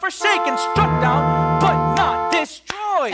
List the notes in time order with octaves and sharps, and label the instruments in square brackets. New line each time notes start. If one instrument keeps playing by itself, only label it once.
[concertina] F4 A4 F5
[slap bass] D#2 E3